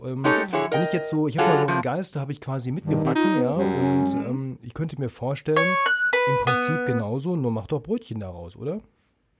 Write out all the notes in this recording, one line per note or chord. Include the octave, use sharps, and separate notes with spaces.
G#3 C#4 D#4 G4 A4 C#5
D3 E4 F#4 G#4 C#5
A#4 D#5 G5
D3 F#3 F4 G#4 A4
A2 F3 A#3
G2 D#3
C3
D#4 F4
B3
F#2 G3
C#4
C#5
F#6
B4
B3